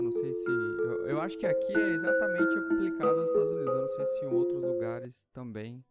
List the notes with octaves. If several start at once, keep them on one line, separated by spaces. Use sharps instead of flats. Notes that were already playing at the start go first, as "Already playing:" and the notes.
Already playing: F4
A4
F4 F6
A4
E4
C5
E4 F#6
C5 F#6
E4 F6
E4
B4 D#6
G#4
C5 D#6
C5
F4
C5